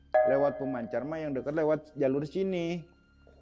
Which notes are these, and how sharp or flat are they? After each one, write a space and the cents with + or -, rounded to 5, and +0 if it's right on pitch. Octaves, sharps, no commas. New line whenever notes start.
D#5 +0 F#5 +10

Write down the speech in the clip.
lewat pemancar mah yang dekat lewat jalur sini.